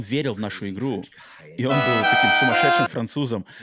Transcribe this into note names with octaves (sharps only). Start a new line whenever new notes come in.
G3 B3 E5
D#4 F#5 G5
F4 C5 F5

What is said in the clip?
верил в нашу игру. И он был таким сумасшедшим французом.